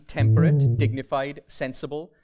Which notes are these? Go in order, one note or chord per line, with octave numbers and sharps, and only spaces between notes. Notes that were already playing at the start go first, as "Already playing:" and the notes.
A2
E3
D3
C#3
A#2
A2